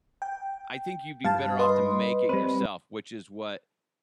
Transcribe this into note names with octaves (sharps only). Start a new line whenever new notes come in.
G5
G2 F5 A5
B4 D#5 C6
G3 C4 B4